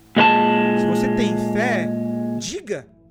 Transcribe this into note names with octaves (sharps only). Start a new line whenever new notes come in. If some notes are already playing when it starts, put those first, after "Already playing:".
A#2 G#3 B4 A5